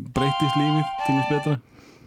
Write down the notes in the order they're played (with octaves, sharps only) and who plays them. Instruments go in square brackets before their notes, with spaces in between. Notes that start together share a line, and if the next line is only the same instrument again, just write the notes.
[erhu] F5 [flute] G5 [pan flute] C6
[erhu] D5 [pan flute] A5